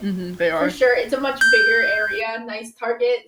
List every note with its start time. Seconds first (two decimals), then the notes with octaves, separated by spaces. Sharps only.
1.41 G6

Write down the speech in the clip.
hmm they For sure, it's a much bigger area, nice Target.